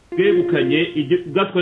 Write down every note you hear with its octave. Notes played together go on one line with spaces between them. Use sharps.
F4
F4
F4